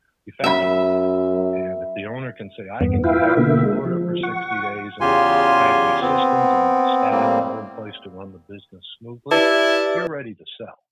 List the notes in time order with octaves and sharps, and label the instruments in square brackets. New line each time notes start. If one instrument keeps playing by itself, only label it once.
[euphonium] F#2 [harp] E5 B5
[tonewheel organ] E2 G2 B3
E4 F4 B4 E5 F5 G5
B2 D3 A#3 E5
G#3
F3
F#5 C#6
[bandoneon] E2 C#3 F4 G4 G#5 C6
B3 C4
A2 G3 A#3 C4
[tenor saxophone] E4 [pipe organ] G4 D5 [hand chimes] B4 A5 E6